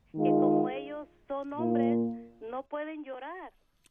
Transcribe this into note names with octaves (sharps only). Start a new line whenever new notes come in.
D#3 G#3 F4
A#2 A#3 F4